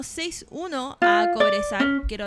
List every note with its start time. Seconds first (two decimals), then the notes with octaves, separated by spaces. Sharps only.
1.02 F4
1.40 D5
1.80 C#4